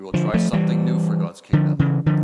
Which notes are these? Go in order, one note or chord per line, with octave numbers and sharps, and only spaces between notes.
D3 F3
F3 A3
E3 G3
D3 F3
C#3 E3
D3 F3